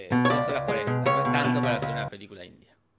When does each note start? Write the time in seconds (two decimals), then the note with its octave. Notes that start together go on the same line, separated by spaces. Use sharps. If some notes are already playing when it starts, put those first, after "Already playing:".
0.12 B2
0.25 C#5
0.30 C#2 D5
0.49 C#2
0.68 G#3
0.87 B2
1.06 C#2 C#5
1.25 B2
1.45 B2
1.63 C#2
1.82 C#2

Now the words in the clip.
2 horas 40. No es tanto Ah. para hacer una película india.